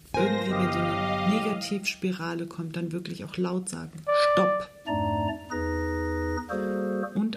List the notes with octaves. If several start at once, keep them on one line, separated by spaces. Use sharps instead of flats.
G#2 F3 B3 F4 A#4 C5 G#5 A#6
G1 G4 D#5 F5
F#3
E3
D5
F2 G#2 A3 D4 D5 A#5
E2 D#4 G#4 B4 A#6
G3 A#3 F#4 G#4 A4 C5